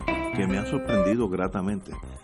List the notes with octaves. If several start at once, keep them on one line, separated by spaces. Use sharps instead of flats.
E4
B2
C4
D5